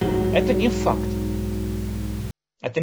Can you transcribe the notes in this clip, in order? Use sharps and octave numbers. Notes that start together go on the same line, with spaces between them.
B1 G#2 F#3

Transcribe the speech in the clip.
это не факты. Это